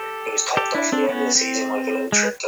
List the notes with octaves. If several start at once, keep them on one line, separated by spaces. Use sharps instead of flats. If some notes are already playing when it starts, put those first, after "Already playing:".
Already playing: G4 A4
G4 A4
D4 E4
C4 D4
B3 C#4
C4
G#3